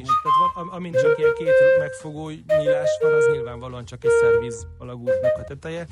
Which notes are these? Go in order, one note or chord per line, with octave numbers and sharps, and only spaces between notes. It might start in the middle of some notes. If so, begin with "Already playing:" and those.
D#6
C6
C5
A#4
A#4
C5
D#5
C5
D#5
A#4
A#4
C5
D#5